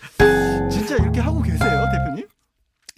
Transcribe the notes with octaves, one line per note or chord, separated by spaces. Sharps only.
F#1 E3 C4 G#4 F#5 A5
D#2 A2
C2 F5